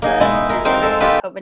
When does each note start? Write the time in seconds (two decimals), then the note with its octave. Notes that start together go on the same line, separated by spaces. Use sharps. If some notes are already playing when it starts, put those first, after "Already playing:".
0.02 A#3 D#4 G#4
0.20 B2 G#3 D#4 E4
0.49 A#4
0.65 C4 D#4 A#4 F5
0.82 G#3 A4
1.00 B3 D#4 F4 G4 A4 B4